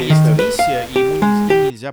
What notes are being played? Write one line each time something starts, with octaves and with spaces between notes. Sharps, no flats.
D#3
B4
F5
G4
G#3
G4